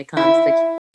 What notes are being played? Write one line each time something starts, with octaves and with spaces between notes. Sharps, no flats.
E4